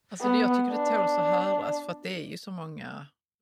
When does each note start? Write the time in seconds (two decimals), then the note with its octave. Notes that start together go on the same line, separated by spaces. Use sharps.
0.21 B3
0.73 D4